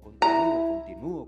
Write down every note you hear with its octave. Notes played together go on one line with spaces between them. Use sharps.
E4 A#5